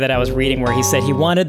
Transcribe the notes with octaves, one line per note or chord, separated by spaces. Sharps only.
F#1 C3
G2 G3 C#5 G#5 A#5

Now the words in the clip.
that I was reading, where he said he wanted